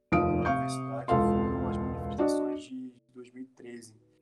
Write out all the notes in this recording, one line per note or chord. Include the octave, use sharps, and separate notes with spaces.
F1 D#2 F3 F5 D#6 D7
C3 F5 C#6 G6
E1 C#2 F4 A4 F5 C6
D4 F#4 D5 D#5